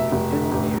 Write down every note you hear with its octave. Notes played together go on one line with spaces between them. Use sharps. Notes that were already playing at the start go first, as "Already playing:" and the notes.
Already playing: F1 B2 E5
F1
D3
A1